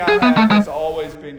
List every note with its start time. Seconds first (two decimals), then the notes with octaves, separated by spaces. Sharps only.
0.08 G#4
0.22 B3
0.37 A3
0.51 G#3